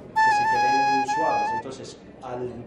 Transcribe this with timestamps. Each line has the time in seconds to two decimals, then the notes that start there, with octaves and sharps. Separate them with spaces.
0.16 A5
0.32 G#5
0.45 A5
0.55 G#5
1.08 G#5
1.14 A5
1.31 G#5
1.47 A5